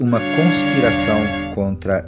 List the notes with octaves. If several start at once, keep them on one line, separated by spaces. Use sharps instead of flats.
D3 G3 D4 C#5 F5 G#6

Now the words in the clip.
uma conspiração contra